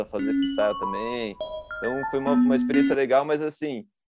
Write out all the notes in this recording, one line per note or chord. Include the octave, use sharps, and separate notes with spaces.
C#4
F#7
C#6
B5
D#5
F6
A6
A5
B3
C#4